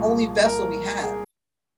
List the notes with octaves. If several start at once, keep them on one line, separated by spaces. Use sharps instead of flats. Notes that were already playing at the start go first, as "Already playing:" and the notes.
Already playing: C2 A#2 F3 G#3
A#4
G#4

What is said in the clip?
only vessel we have.